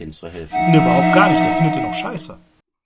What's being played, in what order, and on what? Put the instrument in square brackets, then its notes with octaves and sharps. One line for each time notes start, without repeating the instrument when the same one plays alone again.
[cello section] F3 D#4 E5 [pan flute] F#5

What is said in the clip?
dem zu helfen. Ne, überhaupt gar nicht. Der findet den auch scheiße.